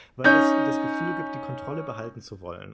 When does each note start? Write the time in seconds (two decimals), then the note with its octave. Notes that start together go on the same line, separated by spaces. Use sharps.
0.24 C#4 D#4 G6